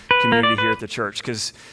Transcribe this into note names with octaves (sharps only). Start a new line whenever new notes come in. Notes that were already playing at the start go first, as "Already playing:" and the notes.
B4
A#3
D5
B4